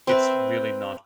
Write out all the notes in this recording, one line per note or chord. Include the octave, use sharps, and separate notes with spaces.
C4 B4 E5